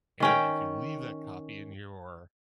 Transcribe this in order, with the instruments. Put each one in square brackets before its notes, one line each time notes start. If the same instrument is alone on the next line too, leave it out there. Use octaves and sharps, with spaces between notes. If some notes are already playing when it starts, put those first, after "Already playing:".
[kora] D#3 C#4 G5